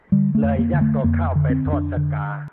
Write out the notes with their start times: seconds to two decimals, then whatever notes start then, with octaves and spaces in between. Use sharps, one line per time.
0.12 D3 G3
0.35 A3
0.43 F2
0.59 A#3
0.73 D3
0.81 A3
1.04 F2 A#3
1.36 D3
1.50 C4
1.66 F2
1.73 D4
1.97 D3